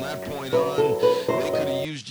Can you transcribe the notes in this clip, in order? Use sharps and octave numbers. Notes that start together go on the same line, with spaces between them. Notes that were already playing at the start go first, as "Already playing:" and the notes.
Already playing: F#2 F#3
F#2 F#3 B4
A4
B4
F#2 F#3 C5
D#5